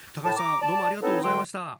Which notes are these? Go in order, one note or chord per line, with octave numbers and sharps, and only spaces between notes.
A2 A5
A#5 D6
D5 A5
B3 C4 D#4 E4 A4 C#5
E2 D3 G#3 G5 C6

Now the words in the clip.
高橋さん、どうもありがとうございました。